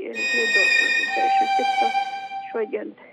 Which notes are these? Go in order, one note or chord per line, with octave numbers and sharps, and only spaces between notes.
A#6 D#7
G5